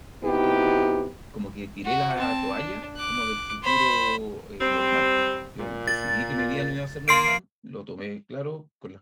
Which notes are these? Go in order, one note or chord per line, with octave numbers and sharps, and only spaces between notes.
C3 B3 D#4 E4 F#4 G4
F#4
C4 A5
D4
D6 F#6
C5 B5
G3 C4
A#2
A6
A#3 C6 C7 D7